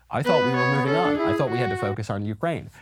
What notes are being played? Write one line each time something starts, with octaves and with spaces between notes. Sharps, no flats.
B3 B4
B3
C#5
C#4 A4
D4
E4 G#4
F#4